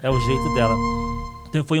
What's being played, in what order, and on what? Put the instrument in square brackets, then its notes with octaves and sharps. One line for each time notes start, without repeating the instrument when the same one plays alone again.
[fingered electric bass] D1 A#2 [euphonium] A#3 [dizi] C6